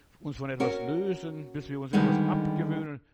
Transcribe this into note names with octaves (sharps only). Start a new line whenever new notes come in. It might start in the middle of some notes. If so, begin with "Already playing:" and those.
C#4 F#4 A#4
D3 D#3 G3 G#3 B3 D#4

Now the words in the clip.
uns von etwas lösen, bis wir uns etwas abgewöhnen.